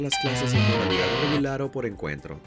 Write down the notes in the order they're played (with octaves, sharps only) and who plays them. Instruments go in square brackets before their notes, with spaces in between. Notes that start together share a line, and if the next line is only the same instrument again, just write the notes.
[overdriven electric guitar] G5
B2
[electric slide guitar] G#2 [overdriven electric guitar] A3 D#5
[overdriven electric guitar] B1 F#2 [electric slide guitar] A#4
[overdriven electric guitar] C3 F#3